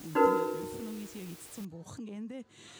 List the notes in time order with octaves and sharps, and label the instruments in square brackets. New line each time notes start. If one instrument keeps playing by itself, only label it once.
[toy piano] D#4 F#4 A#4 B4